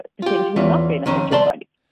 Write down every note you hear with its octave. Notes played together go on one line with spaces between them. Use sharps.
F4 G4
E2 E3 C#4 F4
F2 D#3 C#4
C2 D5 A5 C6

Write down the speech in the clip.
potentially not benefit your body.